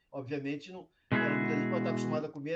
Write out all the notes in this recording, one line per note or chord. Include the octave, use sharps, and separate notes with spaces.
B2 G#3 E4 F#4 G#4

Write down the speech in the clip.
Obviamente, não, elas muitas vezes podem estar acostumadas a comer